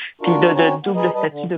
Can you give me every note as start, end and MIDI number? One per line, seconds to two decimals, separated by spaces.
0.21 0.52 62
0.21 0.52 65
0.21 0.52 66
0.21 0.52 70
0.54 0.74 60
0.54 0.74 61
0.54 0.74 66
0.54 0.74 73
0.54 0.74 82
0.84 0.92 58
0.84 0.92 78
0.95 1.10 68
0.95 1.10 71
0.95 1.10 75
0.95 1.10 82
1.14 1.24 55
1.14 1.24 71
1.14 1.24 75
1.14 1.24 81
1.30 1.44 50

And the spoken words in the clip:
puis de de double statut de